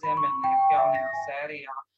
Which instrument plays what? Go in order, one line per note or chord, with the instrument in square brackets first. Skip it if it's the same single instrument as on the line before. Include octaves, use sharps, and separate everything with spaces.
[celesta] B5
C#6
G5
E5
A#6
G#5